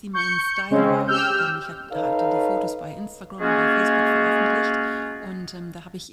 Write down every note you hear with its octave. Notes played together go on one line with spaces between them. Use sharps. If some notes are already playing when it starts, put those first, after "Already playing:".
C#6 G6 C#7
C#3 G#3 C4 C#4
G4 E6 F6 G6
D#4 A4 B4 C#5 F5
G#3 A#3 C#4 F4 F#4 G#4